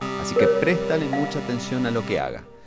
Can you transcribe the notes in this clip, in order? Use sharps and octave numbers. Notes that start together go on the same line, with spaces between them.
C3 G3 D#6
A#4 C#5
F5